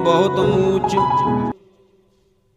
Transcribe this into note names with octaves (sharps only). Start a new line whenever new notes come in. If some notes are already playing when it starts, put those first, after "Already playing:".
Already playing: F#2 C#3 F#3 F#4 B4
C#2 B2 G#3 G#4
G#5
B5
G#5
E2 B2 G#3